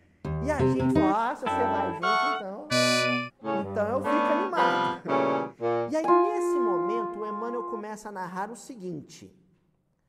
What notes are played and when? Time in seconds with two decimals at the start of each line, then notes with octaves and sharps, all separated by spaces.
0.25 D#2
0.59 C3
0.79 C3
0.95 D#4
1.46 F#2 D4 E4 A4 E5 G5
2.03 A4 E5 F#5 C#6 F6
2.71 B2 B4 D5 D#5 D#7
3.44 A2 C#3 C#4
3.63 G2
4.04 A3 B3 C#4 D4
4.56 F3 G3 B3 C4 B4 F5
5.07 A#2 C#3 E3 G3 A3 C#4
5.61 A#2
6.04 F4 G#5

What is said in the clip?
E a gente falou: ah, se você vai junto, então. Então eu fico animado. E aí, nesse momento, o Emmanuel começa a narrar o seguinte: